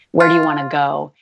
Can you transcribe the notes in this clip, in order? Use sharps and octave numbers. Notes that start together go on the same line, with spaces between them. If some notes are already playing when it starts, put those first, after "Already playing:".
F4